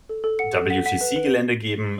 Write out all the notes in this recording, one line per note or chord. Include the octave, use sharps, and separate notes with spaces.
A4
A4
F#5 C#7
A4
F#5 B6
F#5 B6
B4
B4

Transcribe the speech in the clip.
WTC-Gelände geben.